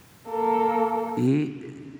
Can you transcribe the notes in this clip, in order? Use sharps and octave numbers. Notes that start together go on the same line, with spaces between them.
A#3 A4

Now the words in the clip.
y